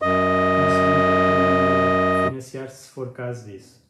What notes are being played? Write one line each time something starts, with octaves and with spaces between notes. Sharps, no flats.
F#2 D#5